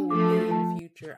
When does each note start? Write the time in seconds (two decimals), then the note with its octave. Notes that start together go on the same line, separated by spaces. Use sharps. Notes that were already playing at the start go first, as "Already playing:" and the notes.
Already playing: D4
0.10 F3 A3 D6
0.31 A4
0.51 A5